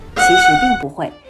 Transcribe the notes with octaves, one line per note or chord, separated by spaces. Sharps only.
F#5